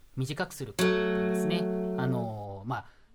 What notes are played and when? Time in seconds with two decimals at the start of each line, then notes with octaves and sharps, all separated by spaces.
0.79 F#3 A3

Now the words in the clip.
短くするかっていうですね、あのー、まあ、